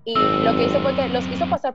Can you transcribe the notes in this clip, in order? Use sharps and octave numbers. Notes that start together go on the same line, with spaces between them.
G#1 F#2 C4 E6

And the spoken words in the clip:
y lo que hizo fue que los hizo pasar